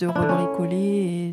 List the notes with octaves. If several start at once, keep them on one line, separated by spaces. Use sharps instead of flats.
E4
D4
D3
C#4